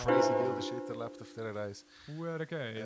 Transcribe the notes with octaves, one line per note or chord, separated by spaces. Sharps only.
D4 E4 F4 G4 B4 C5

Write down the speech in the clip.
crazy wilde Shit erlebt auf dieser Reise. Hure geil.